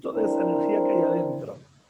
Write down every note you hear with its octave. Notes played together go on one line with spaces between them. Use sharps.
C4 D4 E4 A#4 C5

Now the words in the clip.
toda esa energía que hay adentro.